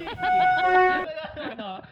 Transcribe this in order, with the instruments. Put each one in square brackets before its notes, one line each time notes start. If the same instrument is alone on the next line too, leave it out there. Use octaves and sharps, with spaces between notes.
[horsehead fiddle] F#5
[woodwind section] F#4